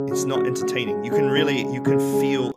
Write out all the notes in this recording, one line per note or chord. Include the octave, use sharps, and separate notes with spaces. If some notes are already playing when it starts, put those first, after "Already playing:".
Already playing: C#3
F#4
F#4
F#4
G#3
G#3
C#3
G#3
C#3
G#3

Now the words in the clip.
it's not entertaining. You can really you can feel